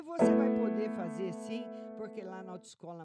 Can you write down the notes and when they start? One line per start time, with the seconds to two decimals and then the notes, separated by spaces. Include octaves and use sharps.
0.19 A3 B3 E4